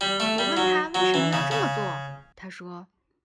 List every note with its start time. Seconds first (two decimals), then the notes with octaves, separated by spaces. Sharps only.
0.01 G3
0.20 A3
0.38 G3
0.57 F#3
0.95 F#3
1.14 E3
1.33 C#3
1.51 C#3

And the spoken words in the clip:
我问她为什么要这么做，她说